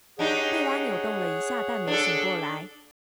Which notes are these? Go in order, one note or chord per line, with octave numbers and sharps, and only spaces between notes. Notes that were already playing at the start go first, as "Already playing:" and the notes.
D4 D#4 G4 G#4 C#5 F#5
D4 A4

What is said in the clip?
贝拉扭动了一下，但没醒过来。